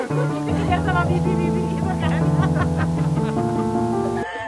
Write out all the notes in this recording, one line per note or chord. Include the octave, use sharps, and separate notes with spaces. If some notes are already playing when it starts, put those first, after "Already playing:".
D3
D3
E2
E2
D3
E2
A3
A3
A3
E2
E2
D3
E2
E2
E2
D3
A3
A#2
A3
A#2
G4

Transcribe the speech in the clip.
Dikejar sama bibi-bibi gitu kan.